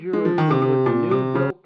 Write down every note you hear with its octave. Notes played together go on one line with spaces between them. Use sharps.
G#3
F3
D#3
C3
C3
A#2
C3
C#3